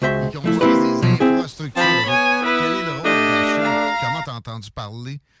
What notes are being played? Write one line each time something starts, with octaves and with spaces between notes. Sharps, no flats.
C#2 F#4 C5 E5 C6
F3 A3 E4
A#3 C4 E4 G4 B4
B2 F3 F#3
C4 E4 G#4
F3 C4 A5 B5
B3 C#5 G#5
E4 B4
A3 D4 G4 D#5
F5 A#5